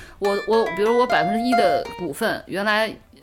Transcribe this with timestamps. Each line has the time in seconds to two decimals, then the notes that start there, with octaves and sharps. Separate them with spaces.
0.25 D5
0.53 C#5
0.66 E4
0.86 B4
1.10 F5
1.52 F5
1.85 A#4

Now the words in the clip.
我我比如我百分之一的股份，原来